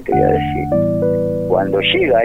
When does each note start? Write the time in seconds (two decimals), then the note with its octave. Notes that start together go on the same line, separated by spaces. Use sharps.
0.12 E2 D3 A3 D4 F#5
0.71 A2 E3 G3 B3 E4 D5
1.02 B4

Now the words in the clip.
te voy a decir. Cuando llega a